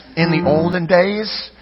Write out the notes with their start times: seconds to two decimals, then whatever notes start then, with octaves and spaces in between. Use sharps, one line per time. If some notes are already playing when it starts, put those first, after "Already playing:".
0.21 F3
0.43 G2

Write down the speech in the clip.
in the olden days,